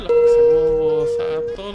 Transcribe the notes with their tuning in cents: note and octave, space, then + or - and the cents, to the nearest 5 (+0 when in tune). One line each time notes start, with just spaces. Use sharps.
A#4 +25